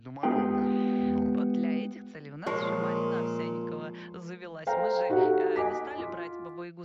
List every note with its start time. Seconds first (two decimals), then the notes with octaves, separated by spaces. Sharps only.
0.23 G#3 B3 F4 G4 G#4 G5
2.46 A#2 F3 G#3 C#5
4.66 A4 C5 F5 G5 A#5
5.09 D#4 F#4 G4 A4 F#5
5.56 D#5 G#5 D6 B6
5.98 F4